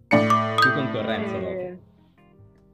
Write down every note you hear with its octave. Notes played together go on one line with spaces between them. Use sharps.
A2 D5 C#7
D6
D#6 G6